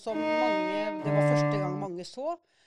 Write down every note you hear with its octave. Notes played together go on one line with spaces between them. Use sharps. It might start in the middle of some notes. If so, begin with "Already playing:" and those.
D#4
D3